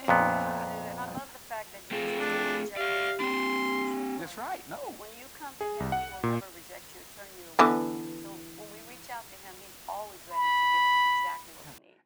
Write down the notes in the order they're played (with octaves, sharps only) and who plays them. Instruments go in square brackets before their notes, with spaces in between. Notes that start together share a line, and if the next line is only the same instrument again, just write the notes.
[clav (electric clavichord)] F2 A#2 B3
[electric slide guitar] A3 C4 F4 [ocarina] G#4
[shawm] D4
[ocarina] G4 [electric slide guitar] D5 E5 [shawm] F5
[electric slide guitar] C4 D4 [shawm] C6
[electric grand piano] G#4
C2
F#5
A#2
[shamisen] D3 E3 B3
[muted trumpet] B5